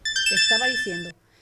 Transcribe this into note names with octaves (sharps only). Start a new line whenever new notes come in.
A6
G6
E7
A6